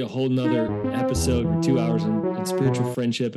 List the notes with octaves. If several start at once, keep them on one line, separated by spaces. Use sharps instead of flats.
D#4
G#2
C4
E2
E3
F#3
B2